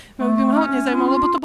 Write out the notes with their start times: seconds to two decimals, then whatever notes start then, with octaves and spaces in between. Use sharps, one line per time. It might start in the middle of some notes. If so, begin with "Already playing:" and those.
0.20 A3
0.56 C#4
0.93 F4